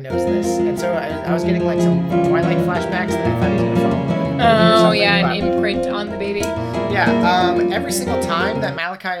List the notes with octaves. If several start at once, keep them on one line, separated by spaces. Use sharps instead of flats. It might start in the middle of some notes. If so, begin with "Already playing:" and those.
C4 F4 A#4
G#3
C4 F4 A#4
G#3
E4 G4 A#4
G#3
E4 G4 A#4
F3
G#3 E4 G#4
F3
G#3 E4 G#4
C#3
E3 G3 C#4 F4
C#3
E3 G3 C#4 F4
G#3
E4 G4 A#4
G#3
E4 G4 A#4
A#2
G3 A#3 C#4
A#2
G3 A#3 C#4
C#3
E3 G#3 C#4 E4
C#3
E3 G#3 C#4 E4
F3
C4 F4
F3
C4 F4
G3
C4 F4
G3
C4 F4
G#3
E4 A#4
G#3
E4 A#4
A#2
G3 A#3 E4 G#4
A#2
G3 A#3 E4 G#4
G3
C#4 F4
G3
C#4 F4
G3
C4 G4 A#4
G3
C4 G4 A#4
C#3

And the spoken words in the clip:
knows this. And so I, I was getting like some Twilight flashbacks that I thought he was going to fall in love with the baby or something. Oh, yeah, but- an imprint on the baby. yeah. Um, every single time that Malachi